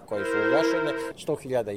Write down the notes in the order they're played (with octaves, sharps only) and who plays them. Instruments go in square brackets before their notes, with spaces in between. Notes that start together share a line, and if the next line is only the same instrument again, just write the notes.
[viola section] E4 A#4 C5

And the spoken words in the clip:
koje su ugašene, 100.000